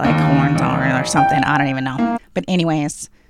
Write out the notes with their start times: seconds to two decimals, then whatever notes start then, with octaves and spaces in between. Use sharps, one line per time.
0.04 D#2
0.55 A1
1.17 G5
1.98 A#3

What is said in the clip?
like horns on or something. I don't even know. But anyways,